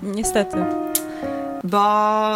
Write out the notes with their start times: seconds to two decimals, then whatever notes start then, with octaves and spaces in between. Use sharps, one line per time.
0.23 F#4
0.53 D#4
0.61 F4
1.23 C#4